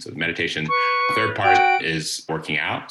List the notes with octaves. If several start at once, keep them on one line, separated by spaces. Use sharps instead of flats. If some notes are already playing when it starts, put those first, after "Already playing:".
B4 C#6
F#4 G5 D7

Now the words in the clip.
So the meditation third part is working out.